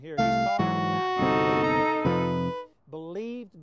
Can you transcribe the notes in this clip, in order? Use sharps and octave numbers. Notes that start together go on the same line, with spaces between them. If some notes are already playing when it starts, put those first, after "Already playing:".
C2 A3 F5
G#2 E3 F#3 F#4
G1 C2 C4 D#4 A4
A#5
F2 C3 F3 B4